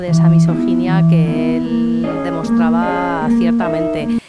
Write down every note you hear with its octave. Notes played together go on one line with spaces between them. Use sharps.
E3
B3 E4
E3
B3 E4
A#3
C#4 G#4 D#5
A#3
C#4 G#4 D#5
A#3
D#4 A#4 E5
A#3